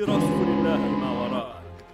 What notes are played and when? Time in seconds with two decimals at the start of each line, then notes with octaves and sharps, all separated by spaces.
0.07 C#2 D3 E3 G#3 C4